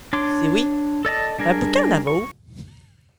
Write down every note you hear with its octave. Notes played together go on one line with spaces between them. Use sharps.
D4 C#5 C6 D6
A4 D5 D#5 A5
G3 D4 G#4 A#4
C#6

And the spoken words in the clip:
C'est oui. La boucan en avait où?